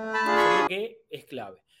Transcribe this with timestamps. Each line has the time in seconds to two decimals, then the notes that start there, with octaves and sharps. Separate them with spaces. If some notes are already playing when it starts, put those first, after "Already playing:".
Already playing: A3
0.14 A5 B5
0.25 D4 F4 G#4
0.36 B5 C#6
0.50 D#6